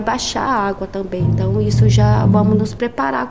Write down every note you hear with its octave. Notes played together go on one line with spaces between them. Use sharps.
F1 C2 A2 D#3
G#1 C#2 A#2 G#3
A2 D3 F#3 G3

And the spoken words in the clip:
baixar a água também. Então, isso já vamos nos preparar